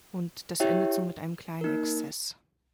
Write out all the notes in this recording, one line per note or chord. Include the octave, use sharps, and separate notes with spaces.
E4 G4 C#5 E5 G5
A#3 D#4 A#4